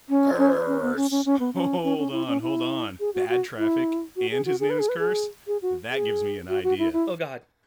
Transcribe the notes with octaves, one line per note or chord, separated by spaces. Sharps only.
C#4
C#4
C#4
B3
C#4
C#4
C#4
B3
C#4
C#4
C#4
E4
C#4
E4
G#4
F#4
F#4
E4
F#4
G#4
F#4
G#4
B4
G#4
B4
G#4
G#4
F#4
G#4
F#4
F#4
E4
E4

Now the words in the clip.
Curse! Hold on, hold on. Bad traffic, and his name is Curse? That gives me an idea. Oh god.